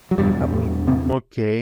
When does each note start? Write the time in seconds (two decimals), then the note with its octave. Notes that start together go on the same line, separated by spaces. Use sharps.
0.11 F#3
0.18 E2 G2 B2 G3
0.53 A2 A3
0.87 C3 C4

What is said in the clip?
κάπως. Οκ.